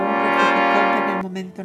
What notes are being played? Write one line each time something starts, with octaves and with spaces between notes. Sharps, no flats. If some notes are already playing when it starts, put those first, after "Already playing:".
Already playing: G3 A#3 C#4 F4
C5